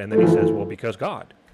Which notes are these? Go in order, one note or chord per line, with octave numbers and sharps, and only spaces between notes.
A3
F3
E3
A3